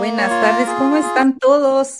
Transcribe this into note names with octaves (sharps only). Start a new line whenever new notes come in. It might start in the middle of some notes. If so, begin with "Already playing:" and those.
Already playing: A#3
C#5
F4
A#4
F4 G#4
G#4
G#4